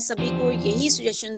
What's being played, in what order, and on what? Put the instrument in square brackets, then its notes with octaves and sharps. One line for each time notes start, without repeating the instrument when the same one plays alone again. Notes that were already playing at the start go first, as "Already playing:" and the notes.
[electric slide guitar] E2 F3 D4 G4 C5